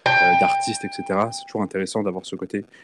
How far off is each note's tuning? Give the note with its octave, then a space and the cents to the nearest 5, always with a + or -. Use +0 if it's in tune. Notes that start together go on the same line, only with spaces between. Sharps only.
G5 +20